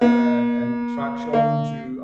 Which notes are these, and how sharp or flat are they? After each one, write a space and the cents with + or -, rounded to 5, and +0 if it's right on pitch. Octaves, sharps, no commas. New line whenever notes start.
A#3 +40
A#3 -40